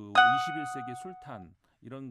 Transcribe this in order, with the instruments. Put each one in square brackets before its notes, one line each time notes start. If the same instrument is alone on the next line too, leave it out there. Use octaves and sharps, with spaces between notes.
[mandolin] F#5 D#6